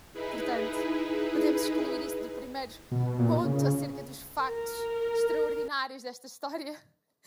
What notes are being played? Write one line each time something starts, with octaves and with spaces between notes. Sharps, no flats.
D#4 E4 G#4 B4
B2
A#2
C#3
A#4